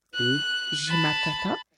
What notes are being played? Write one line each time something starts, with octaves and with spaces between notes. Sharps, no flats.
F#6
A5 B5